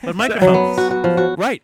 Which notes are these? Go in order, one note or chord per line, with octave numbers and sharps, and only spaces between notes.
E5
F#3
B3
F#4
F#4
F3
F#4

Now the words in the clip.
But microphones. right.